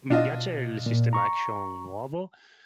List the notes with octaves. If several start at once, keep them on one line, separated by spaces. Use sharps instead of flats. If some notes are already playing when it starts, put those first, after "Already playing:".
B2 D4 F4 D#5
A#2
A#5 C#6